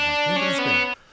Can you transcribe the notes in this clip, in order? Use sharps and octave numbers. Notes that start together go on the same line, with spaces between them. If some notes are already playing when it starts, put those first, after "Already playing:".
Already playing: D4
C#4
B3